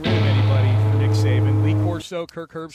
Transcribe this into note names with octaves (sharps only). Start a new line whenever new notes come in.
G#2 A3